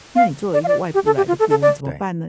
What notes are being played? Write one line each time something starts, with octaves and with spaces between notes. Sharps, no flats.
F5
D5
F5
D5
G4
A4
G4
F4
A4
A4
D5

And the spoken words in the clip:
那你作为一个外部来的顾问怎么办呢？